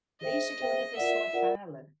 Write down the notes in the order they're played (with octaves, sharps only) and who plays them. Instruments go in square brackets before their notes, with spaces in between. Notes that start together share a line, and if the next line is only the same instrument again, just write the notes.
[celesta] G#4 C5 E5 G5 [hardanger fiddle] D#5
[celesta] G#4 C5 E5 G5
[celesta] F4 A#4 D5 F#5 [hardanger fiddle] E5
[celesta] F4 A#4 D5 F#5